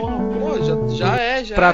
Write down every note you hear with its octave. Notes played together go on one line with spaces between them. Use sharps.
B3
G3 A3
A3
A3
D3 A3
B2
B2 G3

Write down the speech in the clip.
Porra, Pô, já, já é, já Pra é.